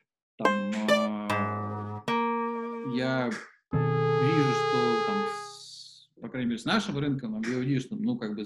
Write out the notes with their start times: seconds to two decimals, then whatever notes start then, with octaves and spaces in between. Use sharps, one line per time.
0.45 C5
0.88 D5
1.30 G#2
2.08 A#3
3.73 B2 D#3 C4 G#4 A4